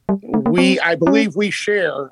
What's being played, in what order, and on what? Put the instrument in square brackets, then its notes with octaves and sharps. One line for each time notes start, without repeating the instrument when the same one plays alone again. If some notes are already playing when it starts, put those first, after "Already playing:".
[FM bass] G3
A3
A#3
C4
C#4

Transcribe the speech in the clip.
we, I believe, we share.